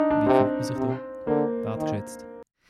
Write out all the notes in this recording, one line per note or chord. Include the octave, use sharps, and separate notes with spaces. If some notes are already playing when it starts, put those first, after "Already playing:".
Already playing: D4 D#4
D4
C3 C4
C3
D3 A#3
D#3